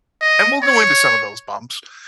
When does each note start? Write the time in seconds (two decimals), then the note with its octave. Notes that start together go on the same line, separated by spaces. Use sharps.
0.21 D#5
0.63 C#5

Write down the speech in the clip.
and we'll go into some of those bumps.